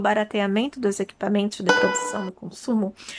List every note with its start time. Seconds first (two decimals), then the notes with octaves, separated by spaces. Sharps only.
1.69 B4